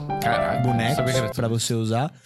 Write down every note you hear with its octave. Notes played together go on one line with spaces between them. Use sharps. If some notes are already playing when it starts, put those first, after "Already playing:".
Already playing: D3
G3 G5
F5
G3 D5
E5
A2 F5
G5
E3
F5
G3 E5
C5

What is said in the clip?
Caraca, bonecos isso. você usar.